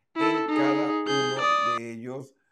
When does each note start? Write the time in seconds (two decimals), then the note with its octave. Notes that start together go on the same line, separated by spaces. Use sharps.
0.16 E4 A4
0.49 D#4 G#4
1.07 G#4 G6
1.39 D5 D#6